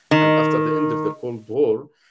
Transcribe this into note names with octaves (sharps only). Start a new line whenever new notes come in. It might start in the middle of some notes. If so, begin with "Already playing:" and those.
D#3